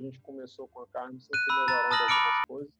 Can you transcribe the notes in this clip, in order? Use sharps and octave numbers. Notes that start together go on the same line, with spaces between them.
F#6 D#7
B5 E6
A#5 A6
A5 D#6 F6 A#6 F#7
B5 D6 F6 C#7 D7